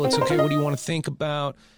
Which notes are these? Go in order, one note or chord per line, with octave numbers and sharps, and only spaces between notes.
C4
A#4
C5
F4
D#5